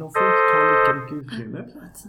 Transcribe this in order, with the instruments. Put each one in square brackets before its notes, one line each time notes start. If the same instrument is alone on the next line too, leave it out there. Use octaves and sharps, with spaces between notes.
[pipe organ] A4 C5 D#5